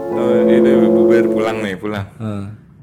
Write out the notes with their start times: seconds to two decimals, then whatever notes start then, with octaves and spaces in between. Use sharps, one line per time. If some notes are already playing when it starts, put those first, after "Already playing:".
Already playing: C#4 F4 A4
0.11 A2 B4
0.31 F3 A3
0.52 A2 C#5
0.73 F3 A3